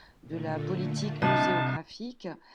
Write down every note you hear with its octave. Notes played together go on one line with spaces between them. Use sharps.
A#2 D3 A3
C2 D4 D#5 A5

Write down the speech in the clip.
la politique muséographique.